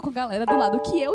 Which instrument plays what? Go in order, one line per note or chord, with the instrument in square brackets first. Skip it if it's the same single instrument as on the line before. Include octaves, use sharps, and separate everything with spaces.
[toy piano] D4 A4 D5 G#5 B5